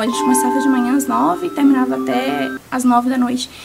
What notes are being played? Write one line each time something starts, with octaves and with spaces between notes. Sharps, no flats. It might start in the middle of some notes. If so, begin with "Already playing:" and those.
C6
D4 G4 A5
G6
E6
A3 C4 G4
D6
G6
E6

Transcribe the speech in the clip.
A gente começava de manhã às nove e terminava até às nove da noite.